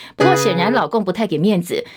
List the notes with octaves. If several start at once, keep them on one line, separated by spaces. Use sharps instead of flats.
C#3 G#4 B4 G#5